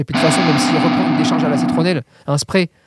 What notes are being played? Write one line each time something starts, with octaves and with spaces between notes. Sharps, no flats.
F3 B3 C4 D4 E5 G5